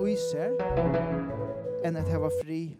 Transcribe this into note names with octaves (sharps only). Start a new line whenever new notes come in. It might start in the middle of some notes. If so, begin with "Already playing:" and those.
Already playing: E3 B4
F#3
C#3
E3
C#3
E3
C#3
A2 C#5
B4
C#5
B4
F#2 B4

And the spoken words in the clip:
uiser, enn at jeg var fri